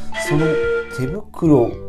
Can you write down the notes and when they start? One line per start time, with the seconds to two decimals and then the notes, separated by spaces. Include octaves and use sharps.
0.15 E5
0.26 F4
0.38 A#4